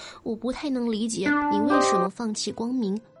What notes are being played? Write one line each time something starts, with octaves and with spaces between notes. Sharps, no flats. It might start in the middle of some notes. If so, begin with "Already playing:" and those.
D4
G4 C5 D#5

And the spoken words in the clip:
我不太能理解你为什么放弃光明，